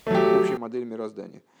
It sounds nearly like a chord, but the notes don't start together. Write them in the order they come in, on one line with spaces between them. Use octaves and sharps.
A3 F#3 G4